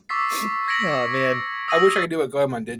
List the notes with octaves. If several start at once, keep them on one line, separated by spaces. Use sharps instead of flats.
C#6 D6 E6 A6 B6 C7
G#6 A#6 B6 C#7 D7 F#7
D#6 E6 G#6 A#6 D#7 F#7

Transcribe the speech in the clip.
Oh, man. I wish I could do what Goemon did.